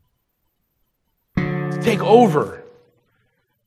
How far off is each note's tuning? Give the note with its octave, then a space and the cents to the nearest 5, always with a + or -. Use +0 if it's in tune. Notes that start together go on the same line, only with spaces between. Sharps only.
D3 +0 F#3 -45